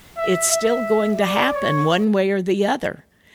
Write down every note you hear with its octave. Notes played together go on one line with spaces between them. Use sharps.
E5
E5
D5
C#5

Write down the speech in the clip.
it's still going to happen one way or the other